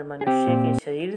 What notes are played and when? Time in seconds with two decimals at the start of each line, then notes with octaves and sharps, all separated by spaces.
0.21 G#4
0.27 C4 G4
0.47 A#2